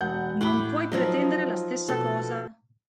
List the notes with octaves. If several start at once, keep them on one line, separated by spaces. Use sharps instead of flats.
E1 F#5 G6
A2 F#5 G5 B5 D6
F3 F#3 D#4 A#4
B2 A4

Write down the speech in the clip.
non puoi pretendere la stessa cosa